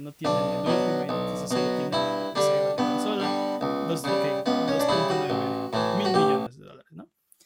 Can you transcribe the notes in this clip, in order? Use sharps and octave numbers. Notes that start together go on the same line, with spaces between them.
B1 D4
B2 F#3
B1
B2 F#3
G2 E4
D3 G3 D4
G2 B3
D3 G3
C#2
C#3 G3
C#2 B3
C#4
D4
C#3 G3 E4
F#4
A1
A2 E3
F#4
A1 G4